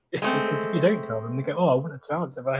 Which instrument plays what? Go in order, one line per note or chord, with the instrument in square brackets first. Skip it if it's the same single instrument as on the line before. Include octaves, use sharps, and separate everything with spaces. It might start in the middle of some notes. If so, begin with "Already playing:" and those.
[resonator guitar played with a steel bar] G#3 A3 C4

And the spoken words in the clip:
Because if you don't tell them, they go, "Oh, I wouldn't have chance if I